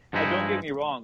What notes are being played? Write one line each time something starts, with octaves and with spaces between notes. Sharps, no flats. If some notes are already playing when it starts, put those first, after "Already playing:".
G2 F3 G#3 D#4 E4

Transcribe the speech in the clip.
uh, don't get me wrong.